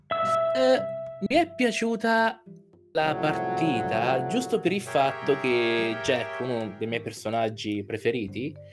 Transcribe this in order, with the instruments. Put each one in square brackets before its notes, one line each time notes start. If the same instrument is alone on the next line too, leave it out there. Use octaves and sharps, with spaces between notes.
[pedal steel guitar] E5 E6
[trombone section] C2 F#2 A2 F3 F#3
[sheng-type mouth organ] G4 G#4 A#4 C#5 E5 G5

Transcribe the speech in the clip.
eh, mi è piaciuta la partita giusto per il fatto che Jack, uno dei miei personaggi preferiti,